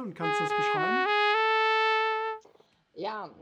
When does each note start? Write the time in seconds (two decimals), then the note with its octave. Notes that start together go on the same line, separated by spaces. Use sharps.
0.22 G#4
0.50 G#4
0.77 F#4
1.06 G#4
1.35 A4